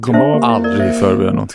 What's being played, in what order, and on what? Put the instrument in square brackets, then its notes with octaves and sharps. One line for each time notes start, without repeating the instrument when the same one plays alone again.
[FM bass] D4 [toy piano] C5 E5
[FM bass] A#3 [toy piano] G4
[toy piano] E4
A#4 D5
C5 E5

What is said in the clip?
bli Kommer av. aldrig förbereda något